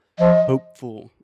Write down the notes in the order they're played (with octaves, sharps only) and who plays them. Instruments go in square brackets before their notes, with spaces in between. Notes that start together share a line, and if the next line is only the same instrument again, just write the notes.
[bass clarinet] F3 [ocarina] D#5